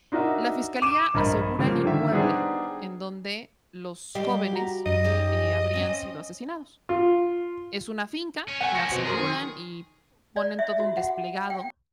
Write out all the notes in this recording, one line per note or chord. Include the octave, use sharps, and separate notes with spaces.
D4 D#4 F#4 A#4 D#5 E5
D6 D#7 E7
A#1 G2 A#4 D#5 B5
C#3 F3 G3 A#3
D3 D#3 E5
G3 B3 D4 D#4 G#4 C5
G3 G4 D#5 F5
F#4 A#5
F#2 D#5
D#4 G4 G#4
C4 C#4
F4
C#4
A3 F#5 G#5
F3 C#4 C#6 A#6 C#7
B2 C4
F#2 G#4 A#4 C6
D#3
D5
E5
F#4
F#5
G5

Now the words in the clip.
La fiscalía asegura el inmueble en donde los jóvenes eh, habrían sido asesinados. Es una finca, la aseguran y ponen todo un desplegado